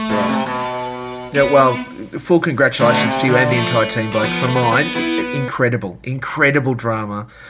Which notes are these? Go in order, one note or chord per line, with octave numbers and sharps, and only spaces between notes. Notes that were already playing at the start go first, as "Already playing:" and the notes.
Already playing: A3
B2
C3
B2
B3
D3 A3
B2
C3
D3
F3 A3
G3
F3 B3
A3
B3
A3
B3
B3 E4